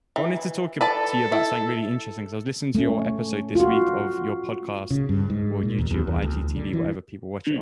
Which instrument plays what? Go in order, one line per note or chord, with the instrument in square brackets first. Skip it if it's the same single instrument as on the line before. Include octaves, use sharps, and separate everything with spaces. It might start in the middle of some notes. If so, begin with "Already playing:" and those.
[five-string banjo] E3
[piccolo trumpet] A4 [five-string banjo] B4 D5 A5
[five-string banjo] E4
[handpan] A3 C#4
F4 F#4
[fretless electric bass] C#3
G2
G#2
A#2
D#2
E2
E2
D2
D3
E3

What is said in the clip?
I wanted to talk to you about something really interesting because I was listening to your episode this week of your podcast or YouTube or IGTV, whatever people watch it Mm.